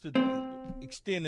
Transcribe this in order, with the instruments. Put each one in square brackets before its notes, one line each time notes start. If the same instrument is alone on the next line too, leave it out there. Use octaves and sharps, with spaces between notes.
[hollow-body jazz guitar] C4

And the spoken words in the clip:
to extend